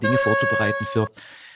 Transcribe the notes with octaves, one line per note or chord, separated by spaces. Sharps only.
C#5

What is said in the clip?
Dinge vorzubereiten für